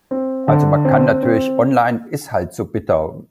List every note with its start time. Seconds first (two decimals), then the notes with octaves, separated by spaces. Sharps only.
0.11 C4
0.48 D3
0.85 C4
1.23 C4